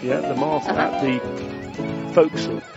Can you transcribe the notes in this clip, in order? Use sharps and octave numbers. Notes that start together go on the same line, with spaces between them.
F#3 A#3 D4 C#5 D#5
D#5 F5
G5 A5
G5 A5
F#3 B3 D4 F#5 G#5
F5 G5
F5 G5
D5
B4 C#5
B2 G#3 C#4
C#3 E3 A3 C#4 E4
E3 A3 C4 E4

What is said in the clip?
yeah, the mast Uh-huh. at the forecastle,